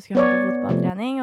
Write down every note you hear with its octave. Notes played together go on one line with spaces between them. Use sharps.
B3 C#5 D5
C3 F3 A3